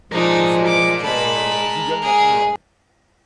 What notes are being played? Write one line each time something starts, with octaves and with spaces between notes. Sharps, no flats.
F3 G#3 D4 D#4 A#4 D5
D6
G#3 A5 B5
G#4